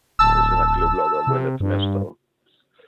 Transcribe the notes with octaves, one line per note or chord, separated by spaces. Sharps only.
D1 A5 E6
C3
G2